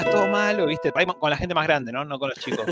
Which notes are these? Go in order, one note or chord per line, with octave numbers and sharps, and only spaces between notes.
B4 E5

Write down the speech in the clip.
es todo malo, ¿viste? Con la gente más grande, ¿no? No con los chicos,